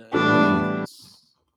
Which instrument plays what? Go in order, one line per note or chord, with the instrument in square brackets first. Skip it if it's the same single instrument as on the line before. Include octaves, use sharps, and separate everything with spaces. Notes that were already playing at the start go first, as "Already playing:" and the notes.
[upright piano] A2 E3 G3 B3 [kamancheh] D4